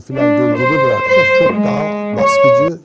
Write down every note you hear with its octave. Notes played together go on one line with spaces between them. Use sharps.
D4
C5
C5
G#3
C#5